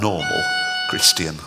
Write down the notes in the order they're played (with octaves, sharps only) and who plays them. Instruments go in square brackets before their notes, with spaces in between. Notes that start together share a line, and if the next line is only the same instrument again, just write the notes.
[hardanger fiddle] F#5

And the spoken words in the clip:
normal Christian